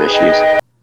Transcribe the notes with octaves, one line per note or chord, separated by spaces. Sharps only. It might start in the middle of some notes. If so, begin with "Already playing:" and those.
Already playing: D#4 G#4 B4
D#5 G5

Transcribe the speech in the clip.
issues?